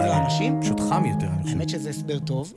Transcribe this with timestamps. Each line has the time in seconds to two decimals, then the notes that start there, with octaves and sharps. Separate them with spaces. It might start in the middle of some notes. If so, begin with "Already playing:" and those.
Already playing: C#5 D#5 F5
0.13 D#3 A#5
0.40 D#4
0.66 G#3
0.92 D#3 G#5
1.18 D#3
1.44 D#4
1.70 G#3
1.97 D#3
2.23 D#3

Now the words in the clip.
מול האנשים? פשוט חם יותר, אני חושב. האמת שזה הסבר טוב.